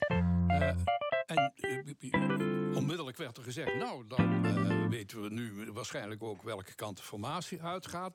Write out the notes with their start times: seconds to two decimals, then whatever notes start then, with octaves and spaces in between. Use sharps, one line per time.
0.02 D5
0.10 C3 F3 A4 C5
0.15 F2
0.50 F5
0.61 C5 E5
0.87 D5 F5
1.01 D5
1.12 C5 E5
1.37 D5 F5
1.64 G4
2.14 D3 G3 C4 E4 B4
2.22 C5
2.30 G4 B4
2.40 F4 A4
3.67 G4 B4
4.19 A2 F3 B3 D4 F4 G4 B4
4.32 G4
4.44 F4 A4
4.57 G4
4.70 F4 A4